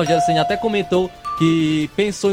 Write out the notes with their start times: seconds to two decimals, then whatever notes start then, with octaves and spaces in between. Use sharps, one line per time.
0.06 F5
1.25 D6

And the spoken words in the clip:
Rogério Senna até comentou que pensou